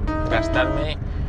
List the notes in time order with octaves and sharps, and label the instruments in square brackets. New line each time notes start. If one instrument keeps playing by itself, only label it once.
[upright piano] D#4
E4
D#4